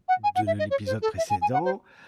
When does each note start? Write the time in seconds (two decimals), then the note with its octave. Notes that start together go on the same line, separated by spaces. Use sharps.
0.08 F#5
0.24 G#5
0.35 F#5
0.47 E5
0.59 D#5
0.70 C#5
0.86 C5
1.02 A4
1.18 E5
1.30 G#5
1.42 G#5
1.53 F#5
1.65 C5